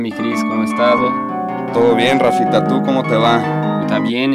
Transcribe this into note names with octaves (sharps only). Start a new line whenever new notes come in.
D4
D6
A3 C#6
A3 D6
D4 C#6
C6
C3 C#6
D4
F#3
C3
C3
F#3
F#3
F#3
D#3
G#3
D#3
D#3 C#6
B3 B5
D#3 A5
G#3 A#5
C4
B5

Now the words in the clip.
mi Cris? ¿Cómo has estado? Todo bien, Rafita, ¿tú cómo te va? Puta bien,